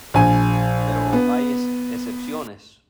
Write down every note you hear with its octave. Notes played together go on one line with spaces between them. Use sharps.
A#1 G#5
B3